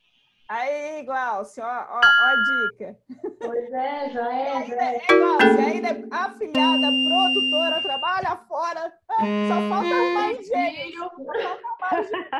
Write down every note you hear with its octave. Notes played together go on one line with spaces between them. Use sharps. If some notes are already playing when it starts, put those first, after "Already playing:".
F6 G#6 F#7
E4 F#4 A#4 D5
A3 A#3 C#4 G#4 A4
C4 F7
G#3
F4